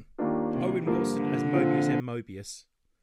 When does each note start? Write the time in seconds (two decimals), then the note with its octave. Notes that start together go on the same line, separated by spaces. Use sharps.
0.18 D#2 D#3 A#3 D4 F4
0.52 C3
0.86 G2 D3 F3 A#3 F4
1.19 D3
1.53 A#2 F3 C4 F4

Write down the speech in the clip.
owen wilson as mobius m mobius